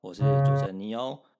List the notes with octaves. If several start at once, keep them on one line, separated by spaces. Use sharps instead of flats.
C#3